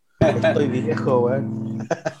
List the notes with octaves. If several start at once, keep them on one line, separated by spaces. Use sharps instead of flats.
A2 C3 G3